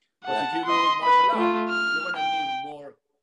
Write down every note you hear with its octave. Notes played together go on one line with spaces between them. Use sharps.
F#5 A5
D#5 C6
B4 B5
A3 F4
F6
G5